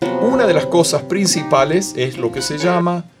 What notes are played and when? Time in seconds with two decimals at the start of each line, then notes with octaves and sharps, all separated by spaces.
0.02 C3 F3 F#3 B3
1.34 D#4 G4
2.17 F3
2.37 F#5 B5
2.60 F#4 G#4 A4 C#5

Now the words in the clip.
una de las cosas principales es lo que se llama